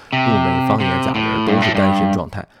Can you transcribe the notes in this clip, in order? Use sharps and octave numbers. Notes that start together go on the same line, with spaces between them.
C3
C3
A2
G2
A2
G2